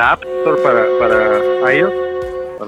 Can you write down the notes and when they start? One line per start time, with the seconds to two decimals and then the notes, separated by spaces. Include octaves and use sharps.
0.24 F#4 C5